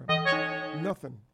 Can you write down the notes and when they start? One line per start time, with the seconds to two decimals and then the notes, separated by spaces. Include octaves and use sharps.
0.09 E3 D#5
0.26 C#5
0.32 D#4